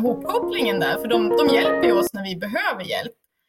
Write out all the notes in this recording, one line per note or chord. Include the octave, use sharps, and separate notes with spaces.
C#4
D#5
F4
A#4
C#4
D#5
F4
A#4
C#4
D#5
F4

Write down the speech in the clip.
hopkopplingen där, för de, de hjälper ju oss när vi behöver hjälp.